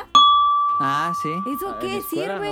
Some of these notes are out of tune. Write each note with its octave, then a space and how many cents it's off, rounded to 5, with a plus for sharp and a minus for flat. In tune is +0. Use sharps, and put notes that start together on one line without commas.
D6 -20